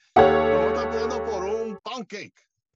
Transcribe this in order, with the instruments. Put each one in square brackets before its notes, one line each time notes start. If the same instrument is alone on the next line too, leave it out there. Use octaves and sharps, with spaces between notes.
[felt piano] D#2 F5 F#5 [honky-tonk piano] G4 A4 C#5